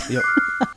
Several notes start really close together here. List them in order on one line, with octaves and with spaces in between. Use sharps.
F#6 C7 D6 F6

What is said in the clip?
Ja.